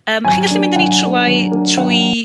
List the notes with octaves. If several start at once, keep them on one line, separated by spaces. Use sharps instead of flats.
F#3 G#5
A#3 D4
F#3 F#5
A#3 D4
F#3
A#3 D4
F#3 F#5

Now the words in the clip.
Um, chi'n gallu mynd â ni trwy, trwy